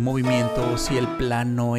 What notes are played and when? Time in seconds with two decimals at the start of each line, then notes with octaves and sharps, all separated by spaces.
0.24 A#3 A4 D#5
0.59 C#3 E4
0.87 E3 B3
1.03 E4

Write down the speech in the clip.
movimiento, si el plano